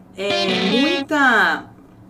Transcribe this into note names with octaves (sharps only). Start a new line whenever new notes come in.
F4
A3 B3
C#4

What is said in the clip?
é, muita